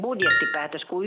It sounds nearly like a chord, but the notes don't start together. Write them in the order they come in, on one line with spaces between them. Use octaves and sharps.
A6 F6 A#6